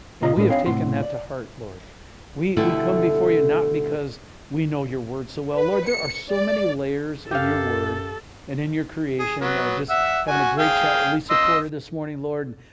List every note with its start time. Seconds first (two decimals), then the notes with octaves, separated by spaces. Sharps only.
0.22 C#2 A#2 F4 D#5 A#5
0.37 A2 G#3 D4 A#4
0.49 C4 D4 D#4 G#4 C#5 F5
0.66 C2 A2 C4 F#5 C6
1.03 D5
2.56 B2 D3 G3 A3 E4 A4
5.54 B4
5.87 C#7
6.29 D5
7.31 F#2 G4 A4 F5
9.19 G#4
9.41 F#3 B3
9.90 E5 F#5
10.28 F#4 G#5
10.59 G#4 F5 G5
11.30 D#5 C6 E6